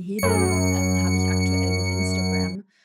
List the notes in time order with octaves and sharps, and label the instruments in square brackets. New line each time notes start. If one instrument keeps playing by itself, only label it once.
[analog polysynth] F#2 C#7